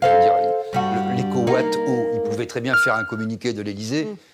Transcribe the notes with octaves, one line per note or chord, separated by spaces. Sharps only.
A4 C5 F5
G2 G3 F#4
A#3 D#4
F6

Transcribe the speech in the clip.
Je veux dire, l'éco-watt eau, il pouvait très bien faire un communiqué de l'Élysée,